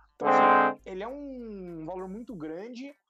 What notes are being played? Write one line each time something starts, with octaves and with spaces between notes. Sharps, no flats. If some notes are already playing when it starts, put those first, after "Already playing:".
D3 G#3 C4